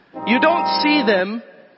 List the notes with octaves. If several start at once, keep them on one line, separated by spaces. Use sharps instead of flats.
A#1 A2 G3 C4 D#4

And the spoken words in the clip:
you don't see them